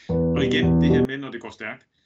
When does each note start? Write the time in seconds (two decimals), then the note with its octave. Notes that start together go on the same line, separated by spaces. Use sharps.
0.09 E2 B4
0.36 B2 G3
0.62 E2
0.88 B2 G3